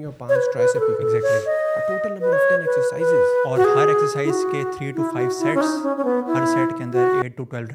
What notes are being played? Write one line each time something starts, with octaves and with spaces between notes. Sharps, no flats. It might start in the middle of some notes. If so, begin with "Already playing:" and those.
C#5
B4
B4
B4
A4
A4
C#5
D#5
B4
C#5
B4
B4
F#4
G#4
E4
F#4
E4
F#4
E4
C#4
D#4
C#4
C#4
B3
E4
F#4